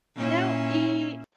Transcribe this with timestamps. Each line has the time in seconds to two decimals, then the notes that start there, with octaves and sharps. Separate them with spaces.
0.15 A#2 C#4 E4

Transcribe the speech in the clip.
然后伊